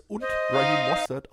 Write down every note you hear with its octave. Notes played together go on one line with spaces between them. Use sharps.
C5 D#5
D#4 F5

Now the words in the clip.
und Raheem Mostert